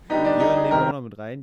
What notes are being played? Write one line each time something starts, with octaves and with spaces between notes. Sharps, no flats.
D3 G3 B3 D#4
D4
D#4
G#4
C3 D#3 G3 C4 A#4